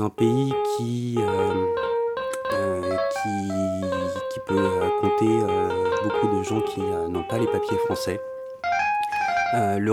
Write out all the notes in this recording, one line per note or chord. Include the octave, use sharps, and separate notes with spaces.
G#4
G#4
G#4
A#4
G#4
A#4
C5
A#4
C5
C5
C#5
C#5
E5
C#5
G5
E5
C#5
C5
C#5
C5
A#4
C5
A#4
G#4
G#4
G#4
G#4
A#4
A#4
C5
A#4
G#4
G4
G#4
G4
G#4
G4
C5
A#4
G#4
A#4
C5
F5
G5
G#5
G#5
G5
F5
G5
F5